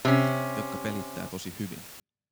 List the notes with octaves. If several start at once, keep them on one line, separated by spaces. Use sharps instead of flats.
C3 C#4